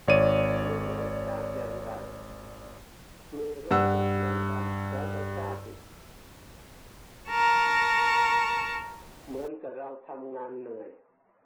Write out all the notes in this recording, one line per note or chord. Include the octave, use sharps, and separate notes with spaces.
G#1 C#5 D5 D#7
G2 F#5 E6
A#4 A5 A#5 C#6